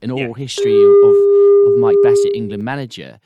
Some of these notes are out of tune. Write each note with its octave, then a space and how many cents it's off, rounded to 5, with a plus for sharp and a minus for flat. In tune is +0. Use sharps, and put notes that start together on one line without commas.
G4 +45